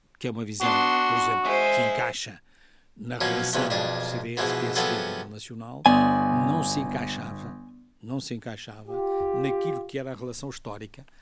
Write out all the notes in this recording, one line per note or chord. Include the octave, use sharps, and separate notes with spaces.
B3 D4 F#4 C6
G#3 C5 E5
B2 F3 F#3 A#3 C#4
B1 E2 G#2 C3 E3 F3
B1 F2 D4 G#4
G#2 B2 E3 F3 G#3
C3 F3 F#3 B3 G#4 A4
G1 B3 D5 G#5 C6
F4 G4